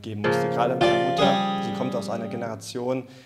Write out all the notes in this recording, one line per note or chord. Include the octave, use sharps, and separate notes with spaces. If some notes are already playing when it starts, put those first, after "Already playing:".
C#3 F3 A#3
F3 F4 G4 D5
G3 G#4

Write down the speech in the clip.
geben musste. Gerade meiner Mutter, sie kommt aus einer Generation,